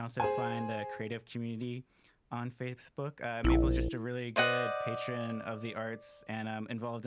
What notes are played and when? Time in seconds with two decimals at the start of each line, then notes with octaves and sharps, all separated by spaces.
0.20 G#4 C5 G#5
3.44 A#1 E4
4.36 C5 D5 D#5 F#5